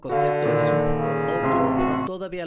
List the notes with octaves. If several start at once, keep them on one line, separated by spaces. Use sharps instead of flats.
D3 F#4 A4 F5
A#2 D#3
C#3
A1 C3 C6
F#4